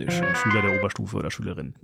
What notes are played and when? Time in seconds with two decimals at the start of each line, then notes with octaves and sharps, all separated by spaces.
0.08 F3
0.23 C#5
0.34 B3
0.51 C6
0.66 C5